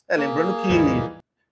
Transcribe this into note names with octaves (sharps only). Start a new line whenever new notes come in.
A#3 G#4
D#2 G#2 E3 F3 G3 D#4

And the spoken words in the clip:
É, lembrando que